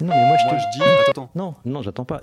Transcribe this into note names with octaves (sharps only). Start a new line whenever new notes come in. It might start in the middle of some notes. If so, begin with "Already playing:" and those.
F5
C#5